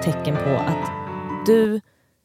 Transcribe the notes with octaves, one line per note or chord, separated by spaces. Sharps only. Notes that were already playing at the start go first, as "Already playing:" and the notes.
Already playing: F2 C3 D#5
F3
F2 D5
E5
D3 A5
A#5
G2 B5
F#3
G2 B5